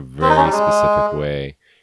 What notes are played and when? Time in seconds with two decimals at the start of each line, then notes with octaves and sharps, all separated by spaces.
0.22 C4
0.29 D#4
0.37 C#4
0.45 G3
0.52 G#3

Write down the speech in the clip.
very specific way